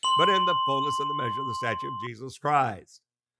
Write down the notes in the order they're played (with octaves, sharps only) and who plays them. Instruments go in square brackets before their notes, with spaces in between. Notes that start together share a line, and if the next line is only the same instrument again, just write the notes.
[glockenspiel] C6 F#7